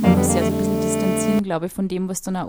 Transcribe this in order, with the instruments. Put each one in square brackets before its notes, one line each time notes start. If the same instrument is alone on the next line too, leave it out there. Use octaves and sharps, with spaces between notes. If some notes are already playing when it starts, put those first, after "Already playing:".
[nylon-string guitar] F2 D3 G3 [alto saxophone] A#3
[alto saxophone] B3
A#3
A3
A3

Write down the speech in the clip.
Man muss sich ja so ein bisschen distanzieren, glaube ich, von dem, was dann auch